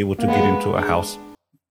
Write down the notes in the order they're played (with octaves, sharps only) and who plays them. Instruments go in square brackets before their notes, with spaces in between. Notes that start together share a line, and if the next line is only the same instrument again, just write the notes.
[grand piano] A#3
[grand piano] G#3 [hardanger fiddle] B3
[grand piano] G#3 [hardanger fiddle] D4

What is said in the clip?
able to get into a house.